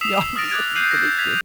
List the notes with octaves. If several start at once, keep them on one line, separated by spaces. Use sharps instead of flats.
D#6 E6 B6 C7 E7 F7
D#6 F6 A6 A#6 D7
D6 D#6 F#6 G#6
F#6 G6 C7 D#7 F#7
G6 A#6
F#6 G#6 B6 F7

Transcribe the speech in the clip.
jag vet inte riktigt.